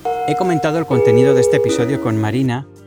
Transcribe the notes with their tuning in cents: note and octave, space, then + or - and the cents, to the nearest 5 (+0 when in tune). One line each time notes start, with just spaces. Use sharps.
A#4 +0 F#5 -30
G#4 -15 B4 -40
C#4 +0 E4 -10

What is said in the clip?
he comentado el contenido de este episodio con Marina,